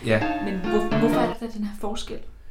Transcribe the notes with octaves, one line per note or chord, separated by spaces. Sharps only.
D#4 C#5 F5 A5
A3 F4
D3 A3 A#3
F3 A#4 D#5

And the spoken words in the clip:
ja, Men hvor, hvorfor er der den her forskel?